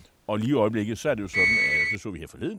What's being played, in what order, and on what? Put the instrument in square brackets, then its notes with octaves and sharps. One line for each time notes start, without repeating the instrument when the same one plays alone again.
[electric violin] B6 C#7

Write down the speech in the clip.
Og lige i øjeblikket, så er det jo sådan, at det så vi her forleden